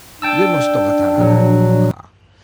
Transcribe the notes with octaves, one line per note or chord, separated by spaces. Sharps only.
D4 G5 A5 E6
A#1 F#3